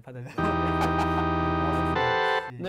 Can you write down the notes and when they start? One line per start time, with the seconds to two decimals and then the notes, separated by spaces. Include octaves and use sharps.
0.38 E2 D#4 G4
1.96 G4 A4 B4 C5 F#5 A5